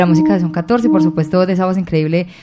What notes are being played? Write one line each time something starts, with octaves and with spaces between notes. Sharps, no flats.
D#4
D#4